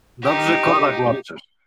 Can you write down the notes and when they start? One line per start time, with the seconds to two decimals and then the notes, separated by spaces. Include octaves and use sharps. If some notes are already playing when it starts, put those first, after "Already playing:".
0.22 D#4 G4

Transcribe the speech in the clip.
Dobrze kota głaszczysz.